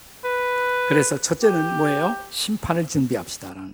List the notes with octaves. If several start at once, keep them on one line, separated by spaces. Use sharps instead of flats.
B4
G4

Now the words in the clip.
그래서 첫째는 뭐예요? 심판을 준비합시다라는